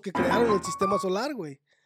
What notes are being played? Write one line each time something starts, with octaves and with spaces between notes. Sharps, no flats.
E2 C3 F3 A#3 C#4 B5
B5
C6
C#6
D6
C#6